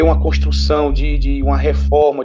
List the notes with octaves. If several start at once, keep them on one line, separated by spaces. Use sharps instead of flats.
C#2
F#1
C#2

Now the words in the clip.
uma construção de, de uma reforma